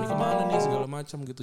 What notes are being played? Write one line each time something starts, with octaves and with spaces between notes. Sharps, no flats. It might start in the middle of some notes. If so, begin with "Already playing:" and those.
Already playing: A3
G3
A#3
G3
B2 G#3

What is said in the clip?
ini ke mana nih segala macam gitu.